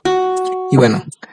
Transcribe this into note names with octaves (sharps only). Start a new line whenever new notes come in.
F#4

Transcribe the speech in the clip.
Y bueno,